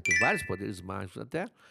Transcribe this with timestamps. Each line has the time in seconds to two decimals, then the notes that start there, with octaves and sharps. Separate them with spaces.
0.05 D7
0.11 B6
0.16 A6
0.21 E7